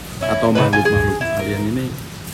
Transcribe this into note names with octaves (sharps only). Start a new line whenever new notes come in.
C#4 E4
C#3 F3 D#4 B4
F4 G#5
G#4
E4
A#4